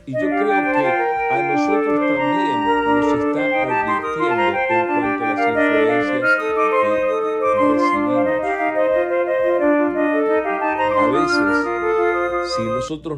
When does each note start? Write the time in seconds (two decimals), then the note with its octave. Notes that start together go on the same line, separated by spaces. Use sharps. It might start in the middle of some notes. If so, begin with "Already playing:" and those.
0.12 D4 D#5
0.30 G4 F5
0.47 D4 G5
0.64 C5 G5
0.74 A5
0.81 F4 G5
0.97 A#4
1.14 A#4
1.32 F4
1.48 D4
1.66 A4
1.82 D4
1.99 C5
2.16 D4 A#5
2.33 G4
2.50 D4
2.67 A#4
2.83 D4
3.01 A4
3.17 D4
3.35 C5
3.51 D#4 G5
3.68 G4 A5
3.85 D#4 C6
4.02 A#4 D#6
4.19 F4 C6
4.29 A5
4.36 C5 A#5
4.52 C5 G5
4.69 F4 A5
4.86 D4 A5
5.03 G4 G5
5.20 D4 G5
5.37 A#4 F5
5.54 D4 D#5
5.71 A4 D#5
5.88 D4 F5
6.04 C5
6.22 D#4 F6
6.38 A4 D#6
6.55 D#4 D6
6.72 C5 C6
6.89 D#4 D#6
7.06 A4 D#6
7.23 D#4 D#6
7.40 C5 D6
7.57 D4 C6
7.74 F4
7.80 C6
7.91 D4
8.08 C5
8.16 F5
8.24 D#4 D#5
8.41 G4 F5
8.58 D#4 F5
8.75 C5 D#5
8.92 F4 D#5
9.09 C5 F5
9.26 C5 D#5
9.43 F4 D#5
9.53 D#5
9.59 D4 D5
9.77 F4
9.93 D4 D#5
10.11 A4
10.27 D#4 D#5
10.44 G4 F5
10.61 D#4 A5
10.78 C5 A#5
10.91 D6
10.94 D4 C6
11.12 F4 D#6
11.29 D4 F6
11.46 A#4 F6
11.63 F4 D#6
11.80 A4
11.96 F4
12.13 C5
12.30 F4
12.47 C5
12.64 C5